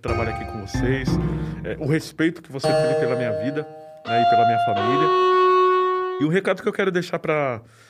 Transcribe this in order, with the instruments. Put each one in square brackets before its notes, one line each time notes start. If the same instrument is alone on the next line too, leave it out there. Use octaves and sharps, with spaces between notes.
[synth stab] C#2 F#2 F4 G5 D#6 C#7
G#1 B2 C4 A6
B1 E2 A2 D3 D#3 F3
[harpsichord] D#3
[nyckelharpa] F5
F#4